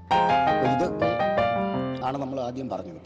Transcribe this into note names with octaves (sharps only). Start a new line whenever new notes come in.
F3 G#3 G5 A#5
C3 F5 G#5
D#3 G#3 D#5 G5
C3 F5 G#5
D#3 G#3
A#2 D5 F5
G3 D#5 G5
A#2 D5 F5
G3
C3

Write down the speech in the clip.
അപ്പോൾ ഇതൊക്കെ ആണ് നമ്മൾ ആദ്യം പറഞ്ഞത്.